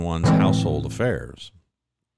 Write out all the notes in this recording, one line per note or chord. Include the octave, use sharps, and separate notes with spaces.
A2 D3 E3 G#3 C4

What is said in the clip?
one's household affairs.